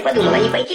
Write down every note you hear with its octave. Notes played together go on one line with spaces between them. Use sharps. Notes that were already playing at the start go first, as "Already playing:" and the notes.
F2 C3 F#3 G#3 A#3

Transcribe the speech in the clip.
подумал, а не пойти